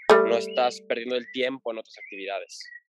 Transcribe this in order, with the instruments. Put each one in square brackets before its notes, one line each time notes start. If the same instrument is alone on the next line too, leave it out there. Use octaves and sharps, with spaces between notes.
[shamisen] G3 A3